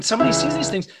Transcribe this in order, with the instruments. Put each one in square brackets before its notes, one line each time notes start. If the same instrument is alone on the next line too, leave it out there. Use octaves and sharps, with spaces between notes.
[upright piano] C#2 C#3 E3 E4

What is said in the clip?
somebody sees these things,